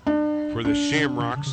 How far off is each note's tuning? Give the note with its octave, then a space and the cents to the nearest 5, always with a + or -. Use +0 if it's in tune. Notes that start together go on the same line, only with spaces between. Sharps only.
D4 +40
D4 -25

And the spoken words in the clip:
for the Shamrocks.